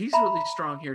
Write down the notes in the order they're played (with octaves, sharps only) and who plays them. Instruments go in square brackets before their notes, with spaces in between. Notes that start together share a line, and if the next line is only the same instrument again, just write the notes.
[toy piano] E5 A#5 B5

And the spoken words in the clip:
he's really strong here